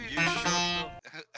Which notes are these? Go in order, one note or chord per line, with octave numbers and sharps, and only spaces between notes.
E3
F4
A#3
F3